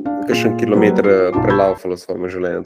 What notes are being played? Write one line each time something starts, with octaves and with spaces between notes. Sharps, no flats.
D4 F5
A#2 F4 G#4
F#3 G3 A#3 B4 C5
F4 C7
B1 D#4 F4 A5 D6
A5 B5 C#6 E6 G6 G#6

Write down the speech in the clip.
kakšen kilometr eh, prelaufalo svoje življenje.